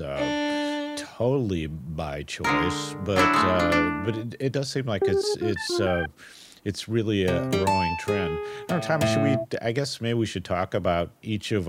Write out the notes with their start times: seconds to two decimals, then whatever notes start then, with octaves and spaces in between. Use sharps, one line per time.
0.17 D4
2.44 D3 G#3 A#4
3.16 F#3 D4 E4 F#4
3.33 G#3 A3
3.59 D4
3.72 D4
5.02 G4
5.23 G#4
5.41 F4
5.56 A5
5.69 F4
5.87 G5
7.28 C3
7.53 G3
7.67 A5
8.08 G#4
8.69 A2
9.01 A2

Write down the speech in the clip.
Uh, totally by choice, but uh, but it, it, does seem like it's it's uh, it's really a growing trend. I don't know, Tom, should we, I guess maybe we should talk about each of